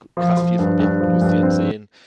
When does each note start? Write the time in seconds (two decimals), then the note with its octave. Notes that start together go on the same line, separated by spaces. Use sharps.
0.17 F3
0.37 F3
0.59 G2
0.80 G2
1.00 F3
1.22 G2
1.43 C4